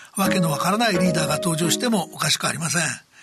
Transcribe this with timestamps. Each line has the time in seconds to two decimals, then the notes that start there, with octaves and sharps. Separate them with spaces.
0.25 E3 G#3 D#4 C#5
0.94 F#3 A3 C#4 F#4 B4 C#5
1.05 D#5
1.17 C#5
1.28 D#5
1.63 G#3 D#4 F#4